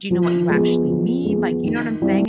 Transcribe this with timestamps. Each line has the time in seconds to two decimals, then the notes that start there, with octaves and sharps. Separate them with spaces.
0.10 F3
0.49 G#3 B3
0.87 F3
1.25 G#3 B3
1.64 D#3
2.02 G3 C4 E4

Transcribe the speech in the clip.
Do you know what you actually need? Like, you know what I'm saying?